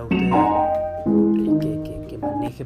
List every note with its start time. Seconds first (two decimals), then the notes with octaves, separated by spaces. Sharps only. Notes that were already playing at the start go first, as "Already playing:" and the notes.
0.11 F#3 C#7 E7 F7
0.31 D#4 D5 F#5 G#5 A#5 C6
0.51 D#5 G5
1.06 E3 G#3
1.47 D#3 D#4
2.22 D4 G#5